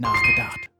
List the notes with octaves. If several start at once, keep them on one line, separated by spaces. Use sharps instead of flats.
C6
C7
D#7